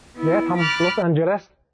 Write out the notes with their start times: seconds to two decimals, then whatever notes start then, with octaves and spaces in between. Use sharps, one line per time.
0.16 B3 E4
0.57 B5 D6 F6 F#6 A6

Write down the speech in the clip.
ghé thăm Los Angeles,